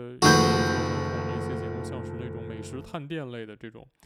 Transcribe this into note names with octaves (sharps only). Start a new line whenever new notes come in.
F#1 D#3 F3 A3 F#4 G#4 B4 G6